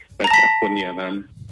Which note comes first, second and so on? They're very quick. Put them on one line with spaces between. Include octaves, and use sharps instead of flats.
A#5 A#6 A5 B6